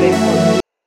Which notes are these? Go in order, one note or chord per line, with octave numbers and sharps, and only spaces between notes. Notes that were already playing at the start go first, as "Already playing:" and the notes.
Already playing: F#2 E3 A3 F#4
E5